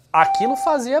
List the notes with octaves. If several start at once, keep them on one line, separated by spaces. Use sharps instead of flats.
G5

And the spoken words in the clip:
Aquilo fazia